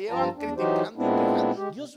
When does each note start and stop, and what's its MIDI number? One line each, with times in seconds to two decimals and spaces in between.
0.10 0.29 43
0.10 0.29 53
0.10 0.29 65
0.10 0.29 81
0.10 0.29 82
0.36 0.54 40
0.36 0.54 62
0.57 0.83 52
0.57 0.83 54
0.57 0.83 63
0.57 0.83 66
0.57 0.83 67
0.57 0.83 72
0.97 1.51 46
0.97 1.51 56
0.97 1.51 59
0.97 1.51 60
0.97 1.51 62
0.97 1.51 64
1.56 1.69 56
1.56 1.69 67
1.76 1.84 48